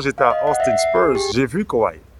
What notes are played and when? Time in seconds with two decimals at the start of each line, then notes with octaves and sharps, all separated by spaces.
0.18 F5
0.30 D#5
0.47 F#5
0.60 E5
0.79 C7
0.95 G#4
1.15 G4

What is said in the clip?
j'étais à Austin Spurs, j'ai vu Kawhi.